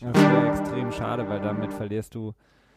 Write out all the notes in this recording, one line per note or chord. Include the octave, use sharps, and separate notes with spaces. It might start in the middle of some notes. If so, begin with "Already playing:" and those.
D#3 G3 D4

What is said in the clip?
Ja. es wäre extrem schade, weil damit verlierst du